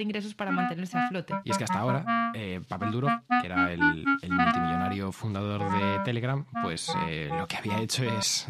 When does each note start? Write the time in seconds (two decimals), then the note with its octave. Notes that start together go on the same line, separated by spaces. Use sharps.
0.49 C#4
0.57 B3
0.94 B3
1.31 G3
1.50 G3
1.69 F#3
1.88 G3
2.06 A#3
2.81 A#3
3.06 A#3
3.31 B3
3.56 C#4
3.81 D4
4.06 C#4
4.30 C#4
4.38 B3
4.46 A#3
4.53 B3
5.59 E3
5.69 F#3
5.81 G3
6.55 A#3
6.88 E3
6.93 F#3
7.30 E3
7.67 F#3
8.05 G3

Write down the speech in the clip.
ingresos para mantenerse a flote. Y es que hasta ahora, eh, Pavel Durov, que era el, multimillonario fundador de Telegram, pues eh, lo que había hecho es